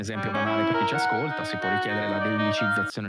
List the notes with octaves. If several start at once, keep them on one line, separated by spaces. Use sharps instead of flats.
G3
C#4
E4
A#4
F#5
D#4
F#4
D#4
D5
D#4
F5